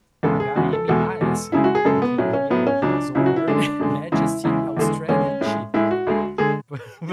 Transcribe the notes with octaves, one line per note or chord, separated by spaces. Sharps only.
E2 C#3 G#3 A4
G#4
E2 C#3 G#3 F#4
A4
E2 B2 G#3 A4
E2 B2 G#3
F#2 C#3 G#3 E4
F#4
G#4
F#2 C#3 G#3 A4
B3
A2 F#3 C#4
C#4
A2 F#3 B3
C#4
C#2 C#3 F#3 D4
C#2 C#3 F#3 E4
F#4
E4
F#2 D3 G#3 D4
F#2 D3 G#3
E2 C#3 G#3 E4
E2 C#3 G#3 E4
E2 D3 G#3
E2 D3 G#3 C#4
A2 G#3
A2 G#3 E4
F#4
D2 D3 G#3
D3 G#3 G#4